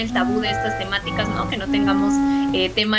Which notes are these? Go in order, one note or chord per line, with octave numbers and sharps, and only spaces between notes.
B3
A2 A#4 E5 G5
G#2 E3 F#3 C4 C#6
C#4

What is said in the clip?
el tabú de estas temáticas, ¿no? Que no tengamos eh, tema